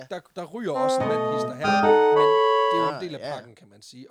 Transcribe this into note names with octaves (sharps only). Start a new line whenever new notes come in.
C4
B2 A3 D#5
G#3 D5 G5 D#6 F6
D#4 A4 F#5
C#5 B5